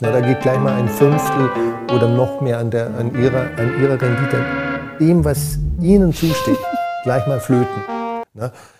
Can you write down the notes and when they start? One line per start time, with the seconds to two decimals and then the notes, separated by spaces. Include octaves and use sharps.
0.04 D3
0.23 G5
0.41 C4
0.54 G#2
0.68 C#4
0.87 A4
1.00 D3
1.12 C4
1.25 G4
1.39 B4
1.55 A#2
1.89 C#4
2.84 G#2 A3
3.14 E2 D#3 D4
3.57 C#3 F4 A4
4.02 B3 C#4 F5
4.41 D#2 C#3
5.19 D#2
5.36 D3
5.50 F#1
5.64 C#2
5.78 F3
5.89 G1
6.30 C5
6.64 F5
7.07 D#5
7.51 G4
7.88 A#3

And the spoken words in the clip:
Na, da geht gleich mal ein Fünftel oder noch mehr an, der, an, ihrer, an ihrer Rendite, an dem, was ihnen zusteht, gleich mal flöten. Na,